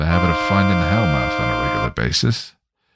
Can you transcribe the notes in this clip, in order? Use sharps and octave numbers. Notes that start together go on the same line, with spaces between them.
D#4 C5 F5 C6 D6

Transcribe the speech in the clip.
a habit of finding the hellmouth on a regular basis.